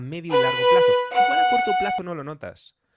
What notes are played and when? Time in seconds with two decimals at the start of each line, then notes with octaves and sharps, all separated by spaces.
0.30 B4
1.12 F#5